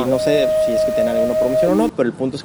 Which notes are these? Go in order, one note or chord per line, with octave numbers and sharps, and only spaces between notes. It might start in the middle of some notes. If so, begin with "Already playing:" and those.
C5
D#5
D#4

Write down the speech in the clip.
Y no sé si es que tenía alguna promoción o no, pero el punto es